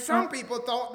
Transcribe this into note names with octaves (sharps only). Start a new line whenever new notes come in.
A#3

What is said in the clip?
some people thought